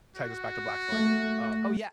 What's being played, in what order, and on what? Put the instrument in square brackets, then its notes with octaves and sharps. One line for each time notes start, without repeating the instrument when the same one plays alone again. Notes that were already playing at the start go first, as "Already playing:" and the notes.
[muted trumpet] F#4
[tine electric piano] A3